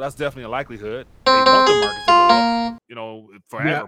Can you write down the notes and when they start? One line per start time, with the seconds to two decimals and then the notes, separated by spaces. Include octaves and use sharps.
1.27 C4
1.46 C4
1.67 G#4
1.83 G#5
2.08 F4
2.30 A#3